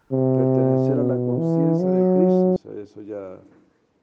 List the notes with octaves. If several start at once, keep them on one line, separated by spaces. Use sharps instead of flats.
C3
B2
E3
F#3